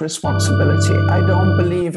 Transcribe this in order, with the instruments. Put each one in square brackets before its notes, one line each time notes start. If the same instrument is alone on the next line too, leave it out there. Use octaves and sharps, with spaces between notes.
[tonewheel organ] G2 D3 E3 D6 F#6